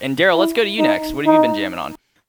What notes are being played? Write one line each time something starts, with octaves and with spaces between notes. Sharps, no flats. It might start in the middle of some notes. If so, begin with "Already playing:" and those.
E4
D#4
D#4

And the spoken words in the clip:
And Daryl, let's go to you next. What have you been jamming on?